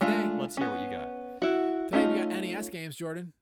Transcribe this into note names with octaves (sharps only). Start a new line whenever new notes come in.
G#3 A3 D4 F4
B3 C#4
E4 F#4
A3 C#4 D#4 F4